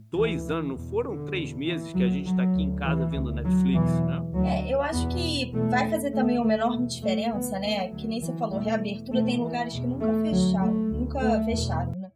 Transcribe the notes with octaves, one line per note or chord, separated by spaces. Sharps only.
D2 E3
E3
E2 B2
D3
E2 B2
E3
D2 F#3
F#3
D2
E3
D2
F#3
E2 B2 E3
D2 F#3
E2 B2 B3
E2 B2 A3
D2 A3
A3
E2 B2
A3
D2 B3
A3
D2 F#3
E3
E2 B2 A3
E2 B2 A3
E3
E2 B2
A3
D2 F#3
A3
D2
A3
E2 B2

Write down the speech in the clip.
Dois anos, não foram três meses que a gente está aqui em casa vendo Netflix, né? É, eu acho que vai fazer também uma enorme diferença, né? Que nem você falou, reabertura tem lugares que nunca fecharam, nunca fecharam, né?